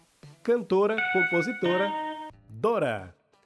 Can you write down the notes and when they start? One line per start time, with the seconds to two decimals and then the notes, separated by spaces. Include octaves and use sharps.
0.98 F#5
1.66 D#4